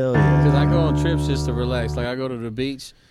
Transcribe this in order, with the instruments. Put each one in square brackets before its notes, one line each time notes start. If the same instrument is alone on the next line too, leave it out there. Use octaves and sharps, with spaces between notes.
[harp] D2 A5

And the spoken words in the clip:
Hell yeah. Because I go on trips just to relax. Like I go to the beach.